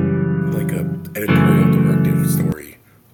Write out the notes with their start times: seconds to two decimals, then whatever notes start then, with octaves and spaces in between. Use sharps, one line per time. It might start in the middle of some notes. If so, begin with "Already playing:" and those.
Already playing: F#2 C#3 E3 G3
1.28 F#2 C#3 E3 A3